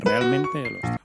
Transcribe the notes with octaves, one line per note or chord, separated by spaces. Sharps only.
B4
F#4
C#6
C7
A#1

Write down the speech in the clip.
realmente lo está.